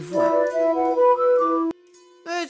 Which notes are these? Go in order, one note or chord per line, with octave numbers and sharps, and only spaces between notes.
E4 D5
B4 D5
E4 E5
B4 F#5
B4 B5
B4 E6
E4 D6